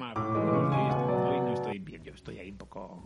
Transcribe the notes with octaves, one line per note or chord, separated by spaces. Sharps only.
A2 D6
E3 G#3
D6
C#3 C#6
G#3 G#5
B2 F#5
F#3 D5